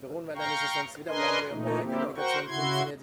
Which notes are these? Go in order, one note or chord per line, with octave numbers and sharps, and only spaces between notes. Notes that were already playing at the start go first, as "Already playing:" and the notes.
F5 G5 A#5 C#6
D4 A#4 B4 D#5 G#5 C6
A#2 E3 A3 D#4
A#3 C4 E4 G4
F#4 A#4 C5 F#5 G5 C#6
C#3 E4 F#4 C6 G#6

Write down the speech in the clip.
beruhen, weil dann ist es sonst wieder One-Way und Ja, One-Way-Kommunikation funktioniert